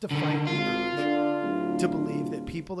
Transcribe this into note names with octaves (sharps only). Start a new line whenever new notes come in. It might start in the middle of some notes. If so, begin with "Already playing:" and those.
D3 D#3
G#1 F4
D3
D1